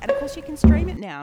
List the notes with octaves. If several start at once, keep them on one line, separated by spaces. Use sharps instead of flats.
C#5
D2